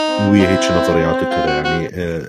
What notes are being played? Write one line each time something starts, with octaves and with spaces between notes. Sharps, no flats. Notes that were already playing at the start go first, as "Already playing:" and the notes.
Already playing: D#4
C4
D#4
E4
F4
F#4
F#4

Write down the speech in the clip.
ويا هيك نظريات وكذا يعني